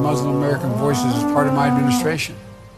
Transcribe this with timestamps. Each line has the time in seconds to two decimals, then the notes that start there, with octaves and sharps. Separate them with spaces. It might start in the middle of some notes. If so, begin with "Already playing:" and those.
Already playing: B2
0.45 C3
0.58 F3
0.69 G#3
0.79 A3
0.91 B3
1.13 D4
1.36 C4
1.59 B3
1.81 B3
2.00 F3